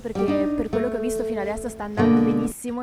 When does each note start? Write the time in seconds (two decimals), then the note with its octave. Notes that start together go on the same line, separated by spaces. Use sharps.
0.15 G3 G4
0.28 D4 D#4
0.73 A3
1.97 B2 D3 A#3